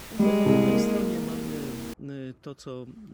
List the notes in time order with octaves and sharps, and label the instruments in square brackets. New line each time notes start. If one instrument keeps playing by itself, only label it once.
[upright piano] G3 [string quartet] G#3
[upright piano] C2
A#3